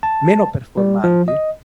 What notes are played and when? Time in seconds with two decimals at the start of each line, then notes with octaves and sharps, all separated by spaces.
0.03 A5
0.77 G3
1.04 F3
1.28 D#5